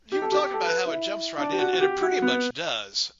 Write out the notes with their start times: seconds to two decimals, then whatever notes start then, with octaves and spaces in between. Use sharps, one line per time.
0.12 G4
0.22 A4
0.32 G4
0.54 A4
0.65 B4
0.86 E4
1.38 D4
1.52 G4
1.59 F#4
1.73 F#4
1.80 G4
2.01 F#4
2.22 B3